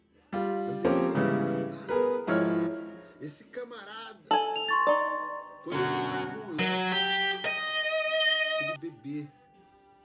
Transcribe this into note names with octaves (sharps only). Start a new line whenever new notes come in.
G3 F4
F3 A#3 C4 C#4 G4 A#4
G#2 C#3 E3 G3 B3
B3 G#4 A#4 B4
G#1 F3 E4 C#5 F6
A4 G#5 F#7
F7
C6 C#6 A6
D#4 D5
B2 D3 C#4 F#4 A#4
F#3
G4
D#5